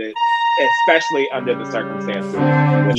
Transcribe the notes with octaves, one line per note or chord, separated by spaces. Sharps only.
A#5
C#3 G3
D3 C4